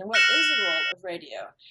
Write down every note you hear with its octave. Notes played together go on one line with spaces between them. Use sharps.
F6 F#6 A#6 C#7 E7 F#7